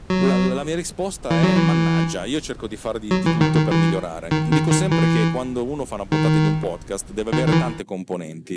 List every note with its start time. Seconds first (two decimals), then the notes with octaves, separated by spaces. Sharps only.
0.10 F#3
1.31 E3
1.43 F#3
1.57 E3
3.11 F#3
3.26 E3
3.41 D#3
3.56 D#3
3.71 E3
4.31 D#3
4.52 D#3
4.71 D#3
4.91 E3
6.12 D#3
7.33 D#3
7.47 D#3
7.52 E3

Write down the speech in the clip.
La, la mia risposta è mannaggia, io cerco di fare di, di, tutto per migliorare. Dico sempre che quando uno fa una puntata di un podcast deve avere tante componenti.